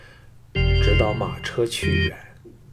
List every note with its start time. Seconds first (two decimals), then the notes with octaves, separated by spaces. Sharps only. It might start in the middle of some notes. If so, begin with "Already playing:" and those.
0.55 G1 F2 C3 F3 G4
1.82 F2 D#3 G3 G4